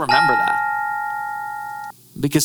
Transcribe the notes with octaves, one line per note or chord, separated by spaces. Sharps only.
G#5 A5 F6 A#6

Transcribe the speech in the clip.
remember that. Because